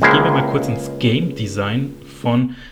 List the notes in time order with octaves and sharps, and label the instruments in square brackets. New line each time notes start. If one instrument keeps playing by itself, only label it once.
[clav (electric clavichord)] C#2 G#3 A#3 E4 C5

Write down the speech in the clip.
gehen wir mal kurz ins Game Design von